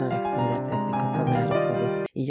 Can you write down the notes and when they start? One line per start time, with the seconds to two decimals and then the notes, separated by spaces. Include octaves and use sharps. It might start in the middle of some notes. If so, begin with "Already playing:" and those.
Already playing: G3 F4
0.11 G3 F5
0.25 G#5
0.32 D4
0.38 A#5
0.52 C3
0.72 G#3 A#5
0.93 C3 G#5
1.13 D#3 G#5
1.27 G5
1.35 G3 F5
1.51 D5
1.54 F4 D#5
1.75 G3